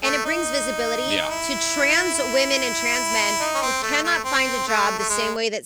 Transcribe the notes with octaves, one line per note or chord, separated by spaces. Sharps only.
A3
D#4
E4
E4
D#4
C#4
C4
A3
A3
C4
A3
A3
G#3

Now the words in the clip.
And it brings visibility Yeah. to trans women and trans men who cannot find a job the same way that